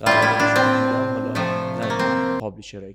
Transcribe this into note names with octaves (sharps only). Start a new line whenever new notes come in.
A2 G3 F4
E4
D4
C4
C3 F3 A3
A3
A#3
C4